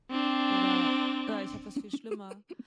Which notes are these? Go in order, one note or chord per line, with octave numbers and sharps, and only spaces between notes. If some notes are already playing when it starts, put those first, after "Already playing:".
C4 D4